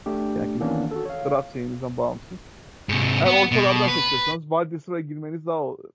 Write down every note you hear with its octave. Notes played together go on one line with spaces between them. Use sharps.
A3 D4 G4
D#3 E3 A#3 B3 C#4 D4
F#4 A4
C#5 F5
G#2 C3
B3
B2
B4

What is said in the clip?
Yani draft şeyinizden bağımsız. Eğer ortalardan seçiyorsanız wide receiver'a girmeniz daha